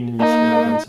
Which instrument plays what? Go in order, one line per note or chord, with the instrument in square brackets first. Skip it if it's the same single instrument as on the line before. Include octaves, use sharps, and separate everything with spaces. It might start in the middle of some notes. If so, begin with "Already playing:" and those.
[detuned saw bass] A#3 [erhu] D#4